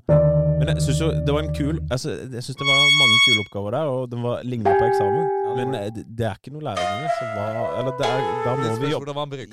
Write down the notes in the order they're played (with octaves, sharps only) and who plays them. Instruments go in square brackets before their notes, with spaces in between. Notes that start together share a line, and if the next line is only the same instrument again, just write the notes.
[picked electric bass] D#2 D3 D#3 [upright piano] D5
[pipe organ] C#6
[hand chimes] G4 F5 G5 G#5
[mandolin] D#5 [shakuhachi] F5
[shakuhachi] E5 [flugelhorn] F5
[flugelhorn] B4
[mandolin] G#4 [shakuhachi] A4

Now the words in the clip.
Men jeg syns jo det var en kul Mm. altså, Jeg synes det var mange kule oppgaver der, og den var ligna på eksamen. Ja, det men eh, det, det er ikke noe læring i det. Så hva Eller det er, da må det vi jobbe det.